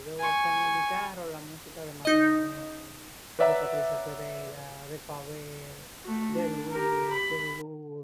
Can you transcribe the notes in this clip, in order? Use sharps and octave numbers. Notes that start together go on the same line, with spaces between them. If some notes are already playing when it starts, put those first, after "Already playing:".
G#5 C#6
D#4 D#5
B4 C#5 D5 E5 F#5 A#5
A3 F#4
D4
G4 A#4
B5